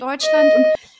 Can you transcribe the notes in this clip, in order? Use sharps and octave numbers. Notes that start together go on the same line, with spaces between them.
D#5